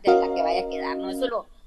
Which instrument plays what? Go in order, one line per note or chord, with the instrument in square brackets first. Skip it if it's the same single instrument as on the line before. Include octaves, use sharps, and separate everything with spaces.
[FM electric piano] C#4 F#4 A#4 D#5 F5